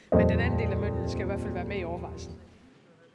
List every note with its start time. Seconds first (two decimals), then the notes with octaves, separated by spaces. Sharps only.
0.12 D#1 F2 A#2 C5 D#5